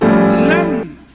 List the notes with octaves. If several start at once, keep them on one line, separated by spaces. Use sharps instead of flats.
A2 F3 G3 A3 C#4 A4